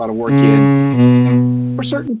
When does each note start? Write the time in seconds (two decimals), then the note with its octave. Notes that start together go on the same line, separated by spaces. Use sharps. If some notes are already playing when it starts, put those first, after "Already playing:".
0.29 C#3
0.97 B2